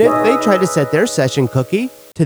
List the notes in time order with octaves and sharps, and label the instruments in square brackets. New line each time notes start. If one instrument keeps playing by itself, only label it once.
[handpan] D#4 G#4 B4 C#5 D#5 E5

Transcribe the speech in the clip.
if they try to set their session cookie to